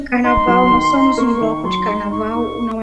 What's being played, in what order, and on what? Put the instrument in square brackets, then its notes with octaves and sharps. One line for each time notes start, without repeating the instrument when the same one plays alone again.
[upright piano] D#4 [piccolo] C6
[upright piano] F#3
D#3
D#4
[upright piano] A#3 [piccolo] C#6
[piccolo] C6
C#6
[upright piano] D#3
[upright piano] F#3 [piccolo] C6
[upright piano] D#4
[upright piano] G#2 [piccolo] C#6
[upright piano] G#2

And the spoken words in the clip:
carnaval. Nós somos um bloco de carnaval, o não